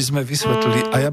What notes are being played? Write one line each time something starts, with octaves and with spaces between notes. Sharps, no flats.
A3